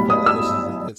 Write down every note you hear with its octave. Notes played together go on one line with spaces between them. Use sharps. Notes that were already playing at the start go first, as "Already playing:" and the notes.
Already playing: B1 A2 G3 B5
D#6
E6